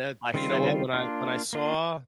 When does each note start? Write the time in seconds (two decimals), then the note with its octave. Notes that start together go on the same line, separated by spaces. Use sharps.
0.34 D#3 G3 C4 F4
0.93 A#3 D4 F4
1.53 A#3 D4 F4